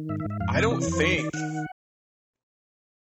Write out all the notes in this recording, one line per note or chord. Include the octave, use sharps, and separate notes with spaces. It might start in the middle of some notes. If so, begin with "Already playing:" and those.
Already playing: D#3
G#2 E5
E5
G#2
E5
F2 F5
C3 E5
E3 D5
C#5
F2
C5
D#3 C#5
D#3 D5
D#3 F#5